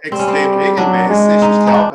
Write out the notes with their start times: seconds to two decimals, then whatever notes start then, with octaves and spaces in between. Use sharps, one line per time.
0.12 G3 C4
0.19 C#4
0.28 C4
0.77 F#3 D4
1.09 G#3
1.42 D#4
1.67 D#4
1.74 D4